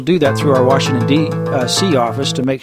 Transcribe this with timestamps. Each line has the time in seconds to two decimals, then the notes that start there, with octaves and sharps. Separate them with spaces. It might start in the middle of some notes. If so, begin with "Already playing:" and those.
0.25 A2 C5
0.40 E3
0.55 A2 B4
0.70 E3 C5
0.85 A2 A4
1.00 E3
1.16 A2
1.31 E3
1.46 A#2
1.61 F3
1.76 A#2 A4
1.91 F3
2.07 A2
2.22 E3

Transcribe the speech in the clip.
do that through our Washington, D.C. office to make